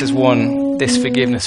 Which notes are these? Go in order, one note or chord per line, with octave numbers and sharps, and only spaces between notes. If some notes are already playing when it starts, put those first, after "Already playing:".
Already playing: C#4
B3